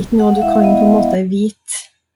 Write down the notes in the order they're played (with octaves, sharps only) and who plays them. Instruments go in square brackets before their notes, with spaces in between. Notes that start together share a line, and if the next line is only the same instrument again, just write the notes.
[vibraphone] G#3 F#5
F5
E4 E5
B3 D#5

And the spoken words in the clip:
ikke noe du kan på en måte vite